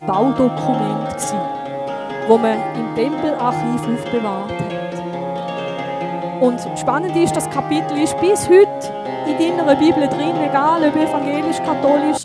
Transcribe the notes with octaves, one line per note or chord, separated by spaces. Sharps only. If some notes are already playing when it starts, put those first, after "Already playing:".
Already playing: D#3 F4
A#3 D#4
D#3 C4
D#3 C#4
C4
A#3
C#4
A#3 D#4
C#3 C#4
C#3
C#4
C#3
G#3 A#4
C#3 G#4
G#4
C#3 G4
D#3 F4
A#3 D#4
A#3 D#4
C4
A#3 C#4
D#3
F4
A#3
C#3 G#4
A#3 C5
A#4
A#3
F3 C5
F3 C#5
F3 A#4
C#3
A#3 D#5
C#5
C#3 C5
A#4
C#3 G#4
F3
F3
G#3
D#3
G#3
D#3 G4
G#3 F4
D#3 G4
C#3 G#4
C#3
G#3
C#3
C#3
G#3
C3
C3 F4
D#3 C#4
C3 C4
C4
D#3 C#4
A#3 F4
C4
G#3 C#4
G#3
C#4
C3 D#4
C#4
G#3 C5
F3
G4
C3
F4
C3 C#4
C3 C#4 D#4